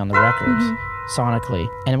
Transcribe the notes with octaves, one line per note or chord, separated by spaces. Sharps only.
A#4 B4 E5 C6